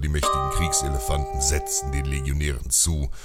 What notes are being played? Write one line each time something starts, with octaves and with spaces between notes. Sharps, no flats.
G4 D5 D#5 G5 C6 D6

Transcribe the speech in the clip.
die mächtigen Kriegselefanten setzten den Legionären zu,